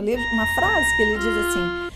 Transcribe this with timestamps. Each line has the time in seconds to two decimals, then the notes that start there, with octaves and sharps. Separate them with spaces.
0.16 A#5
1.17 F4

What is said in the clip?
livro, uma frase que ele diz assim: